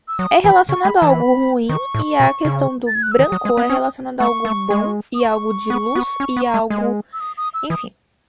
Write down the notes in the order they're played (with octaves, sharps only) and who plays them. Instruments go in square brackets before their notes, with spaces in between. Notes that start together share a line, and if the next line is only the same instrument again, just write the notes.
[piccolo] E6
[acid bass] F#3 [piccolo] D#6
[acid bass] E3 [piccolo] B5
[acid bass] C#3 [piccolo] C#6
[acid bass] G#3 [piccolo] B5
[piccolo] A5
[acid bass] E3
[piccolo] B5
[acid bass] D#3 [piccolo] C#6
[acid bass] A2
B2
C#3
[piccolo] A6
G#6
F#6
E6
[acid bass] D#3 [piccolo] D#6
[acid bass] F#3
G#3
B3
C#4
[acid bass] A3 [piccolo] C#6
[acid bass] A3
G#3
[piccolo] D#6
C#6
[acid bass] B3
B3
C#4
B3
G#3
G#3
[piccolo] E6
D#6
D#6
E6
[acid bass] E3 [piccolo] D#6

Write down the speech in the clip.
é relacionada a algo ruim e a questão do branco é relacionada a algo bom e algo de luz e algo enfim,